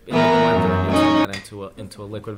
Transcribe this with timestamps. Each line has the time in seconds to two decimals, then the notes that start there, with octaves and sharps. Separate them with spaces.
0.12 E3 B3 A#4
0.52 F#2
0.91 C#4 D#4 D#5